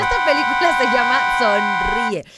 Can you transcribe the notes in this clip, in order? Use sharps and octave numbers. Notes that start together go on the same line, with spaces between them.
F#5 G5 B5 C6